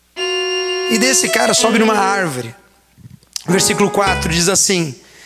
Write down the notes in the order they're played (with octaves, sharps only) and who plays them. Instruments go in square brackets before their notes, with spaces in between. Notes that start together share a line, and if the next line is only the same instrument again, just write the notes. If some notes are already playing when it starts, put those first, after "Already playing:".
[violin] F4 F7 [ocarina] F#4
[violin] E5
[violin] B3 [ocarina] A4
[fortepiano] F#3 G3 A#3 [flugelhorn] G#4
[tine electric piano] C#2 [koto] B4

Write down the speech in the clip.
E desse cara sobe numa árvore. Versículo 4 diz assim: